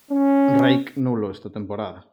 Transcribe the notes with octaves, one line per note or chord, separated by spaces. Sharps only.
C#4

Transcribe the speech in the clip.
rake nulo esta temporada.